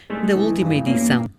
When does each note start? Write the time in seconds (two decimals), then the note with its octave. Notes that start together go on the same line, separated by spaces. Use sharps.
0.10 G#3 A3
0.35 E3
0.61 G2
0.86 A#3 C#4